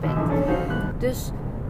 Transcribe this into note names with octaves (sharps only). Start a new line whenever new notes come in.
D#2 B2 E6
B1 E2 D3 E3
C#4 D4 A4 C#5
C#4 D#4 F#4 C5 F5
D#2 G3 B3 F#6